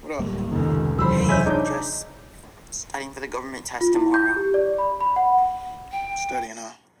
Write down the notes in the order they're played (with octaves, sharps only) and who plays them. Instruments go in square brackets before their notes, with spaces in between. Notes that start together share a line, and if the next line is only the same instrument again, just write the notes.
[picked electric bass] D1 G3 A#3
[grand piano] F1 C#2 [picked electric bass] D#3
[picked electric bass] D#2 E3 F#3 [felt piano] C5 B5 E6
[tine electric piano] C5 E5 G#5 [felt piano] C#5 D#5 G6
[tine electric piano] D4 D#4 G#4 [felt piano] D6 G6
[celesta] F4
E4
G6
G4
D5
B5
B5
F#5
[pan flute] G5